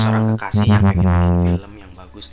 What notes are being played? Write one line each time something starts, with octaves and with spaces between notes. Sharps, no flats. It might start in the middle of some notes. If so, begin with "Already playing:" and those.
Already playing: A2
G#2
G#2
G2
F2
F#2
F2